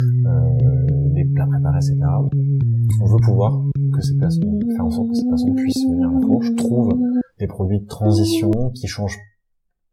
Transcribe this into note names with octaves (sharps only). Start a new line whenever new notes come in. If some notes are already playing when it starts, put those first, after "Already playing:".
Already playing: B2
C3
C#3
C#3
A#2
A2
A#2
C#3
C#3
C#3
E3
G#3
A#3
B3
C4
C4
A3
A#3
B3
E4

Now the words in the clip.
euh, des plats préparés, etc. On veut pouvoir que ces personnes, faire en sorte que cette personne puisse venir à la fourche, trouve des produits de transition qui changent